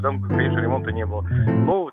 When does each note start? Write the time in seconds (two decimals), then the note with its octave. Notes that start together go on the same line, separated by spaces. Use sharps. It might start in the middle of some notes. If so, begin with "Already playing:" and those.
Already playing: G2
0.30 D3 F3 B3 E4 A4
0.89 F2
1.31 B2
1.39 A2
1.47 F3 A3 C4 E4 A4
1.55 A2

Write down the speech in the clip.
там, конечно, ремонта не было. Ну,